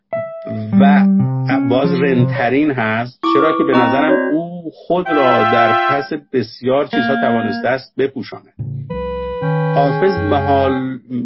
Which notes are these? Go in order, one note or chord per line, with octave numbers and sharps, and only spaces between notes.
E5
G3
C3
C#4
F3
C3
C#5
E4 C#6 D6
B4
C4 D#5 A#5 C#6 E6
F#4 C#5 D5
F4 E5 G5
A#3
A2 C#3
C2 F3 B4
D#3 C#4 G5
G#4
F#2 G#3